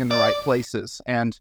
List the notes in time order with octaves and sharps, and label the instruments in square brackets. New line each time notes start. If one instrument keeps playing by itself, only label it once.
[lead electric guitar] D5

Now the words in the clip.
in the right places, and